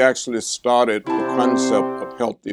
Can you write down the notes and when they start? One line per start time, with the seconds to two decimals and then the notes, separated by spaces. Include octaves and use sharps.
1.06 C3 C4 E4 F#4 C5 D5 A5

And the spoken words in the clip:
actually started the concept of healthy